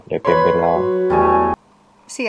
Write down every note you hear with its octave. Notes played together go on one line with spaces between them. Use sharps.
B4 C#5 B5 C6
F#3
E2 G3 A3 G#5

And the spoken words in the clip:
le tiende la, Sí,